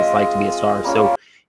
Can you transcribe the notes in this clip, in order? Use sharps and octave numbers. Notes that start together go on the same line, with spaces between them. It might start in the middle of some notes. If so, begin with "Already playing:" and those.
Already playing: G#3 C4 F4 D#5
G3 A#3 C#4 F4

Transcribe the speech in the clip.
it's like to be a star. So,